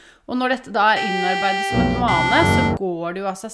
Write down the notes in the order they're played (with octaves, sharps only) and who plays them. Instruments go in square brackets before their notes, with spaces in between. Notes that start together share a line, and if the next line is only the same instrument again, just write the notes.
[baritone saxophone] G4
[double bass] B1 F2
[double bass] C3 [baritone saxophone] D4
[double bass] F#1 D#2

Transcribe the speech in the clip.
Og når dette da er innarbeidet som en vane, så går det jo av seg